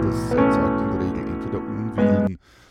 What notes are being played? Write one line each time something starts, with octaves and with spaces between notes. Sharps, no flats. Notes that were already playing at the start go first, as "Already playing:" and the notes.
Already playing: B1 A2 E3
B3
A3 C#4
G#3 B3